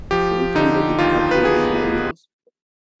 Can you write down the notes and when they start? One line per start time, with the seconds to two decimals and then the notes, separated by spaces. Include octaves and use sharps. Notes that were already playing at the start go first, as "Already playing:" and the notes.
0.11 F3 G4
0.55 D3 D#4
0.99 D#2 F4
1.31 B4
1.43 B3 G#4